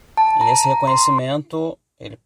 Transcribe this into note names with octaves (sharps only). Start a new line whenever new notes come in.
A5
A#5
A#5
C6